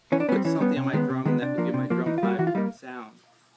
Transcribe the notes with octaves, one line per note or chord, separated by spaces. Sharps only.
E3 C#4
D4
B3 C#4
G3 C4
E3 C#4
G3 B3
C3
D#3 G#3 B3
C3
D#3 G#3 B3
C3 D4
F3 A#3
C3
F3 A#3
E3 D#4
F4
G3 A#3 F#4
E3 F#4
F4
G3 A#3 D#4